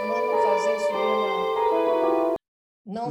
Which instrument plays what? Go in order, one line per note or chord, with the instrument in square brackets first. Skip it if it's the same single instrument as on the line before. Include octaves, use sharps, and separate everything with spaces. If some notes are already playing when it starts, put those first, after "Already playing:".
Already playing: [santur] A4 B4 [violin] D5
[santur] G#4 A#4 [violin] D5
[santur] G4 A4 [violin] C5
[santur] G#4 A#4 [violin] B4
[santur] E4
E4 F#4
F4 G4